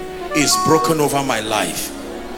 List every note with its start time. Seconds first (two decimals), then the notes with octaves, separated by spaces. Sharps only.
0.20 F4
0.30 D5
0.41 F5
0.51 F#4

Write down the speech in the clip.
is broken over my life.